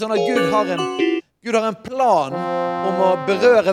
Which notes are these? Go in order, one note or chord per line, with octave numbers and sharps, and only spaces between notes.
G#4 A#4 C#5 F5 G#5
C#4 B4 D6 F#6 A6 F7
F#4 F#5 C6 D6 E7 F#7
E4 F4 G4
F3 C4
G#2